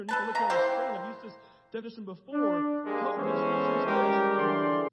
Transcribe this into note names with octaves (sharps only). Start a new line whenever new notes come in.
A4 B4 A5
C#3 A#5
A#3 E4 G4 C5
D4
G3 G#3 A#3
E3 G#3 B3 C#4 A4 C5
G3 G#3 C#4 G4 A#4
D3 E3 G#4 D5 C6